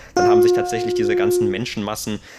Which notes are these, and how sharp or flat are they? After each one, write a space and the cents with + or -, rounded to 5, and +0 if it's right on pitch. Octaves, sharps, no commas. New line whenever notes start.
F4 +40